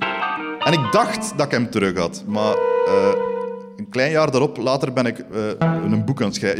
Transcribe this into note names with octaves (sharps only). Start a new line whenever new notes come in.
E4 G4 A4 A#4 C5
F#5 A5 D6 D#6 G6
D#4 A#4
D5 A#5 D#6
B4 C6
A3
A#4 B4
E3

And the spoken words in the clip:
En ik dacht dat ik hem terug had. Maar uh, een klein jaar daarop, later ben ik uh, een boek aan het schrijven.